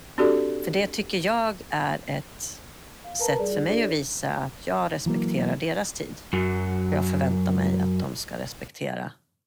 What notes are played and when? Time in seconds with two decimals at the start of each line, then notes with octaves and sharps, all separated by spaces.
0.18 C4 D4 F#4 G4 A4 D5
3.04 F5
3.19 A#4 B4 A5 A#5
3.39 G3 G#4 D5
3.52 F4
3.68 D4 F4 G4 A4 D5
3.81 C#5
5.06 E3 F#3 G#3 A#3
6.33 F#2 F#3